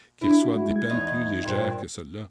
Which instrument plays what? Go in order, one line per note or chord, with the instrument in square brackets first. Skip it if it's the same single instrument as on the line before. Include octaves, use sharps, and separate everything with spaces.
[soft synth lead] D4 [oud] E4
[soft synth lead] F#4
G#3
G#6
[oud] E2 D#4
G2 A#2 C4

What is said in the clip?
qui reçoivent des peines plus légères que celles-là.